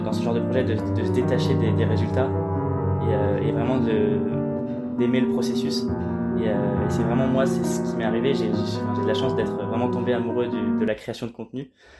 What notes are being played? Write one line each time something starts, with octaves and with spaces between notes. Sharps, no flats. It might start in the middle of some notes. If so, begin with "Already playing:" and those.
Already playing: G#2 F3 A#3 D4
G#2
D4
G2
G2
F#3
D#3
G2
G2
F#2
G3
E3
C#3
F#2
G3
D3
D4
A#3
G3
D3
D4
B2
B2
A#3
G3
B2
B2
F2
A#3
F#3
C#3
F2
A#3
F3
F#4
D#4
A#3
F3
F#4
G#2
B3
G3
E3
G#2
B3
F#3
F#3
D#4
A#3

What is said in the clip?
dans ce genre de projet de, de se détacher des, des résultats et, et vraiment de d'aimer le processus. Et, et c'est vraiment moi, c'est ce qui m'est arrivé. J'ai j'ai de la chance d'être vraiment tombé amoureux du, de la création de contenu.